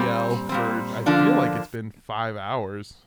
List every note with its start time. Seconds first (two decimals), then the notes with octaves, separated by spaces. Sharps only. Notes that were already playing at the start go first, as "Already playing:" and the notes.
Already playing: A#2 G3 C4
0.49 A#2 G3 C4
1.06 D3 F3 A#3 D4 F4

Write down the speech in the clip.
yell for. I feel like it's been five hours.